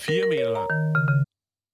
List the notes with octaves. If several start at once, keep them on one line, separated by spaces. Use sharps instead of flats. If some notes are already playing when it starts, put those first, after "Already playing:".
A#4
A#4
C#5
A#5
D#3
C#3
C#3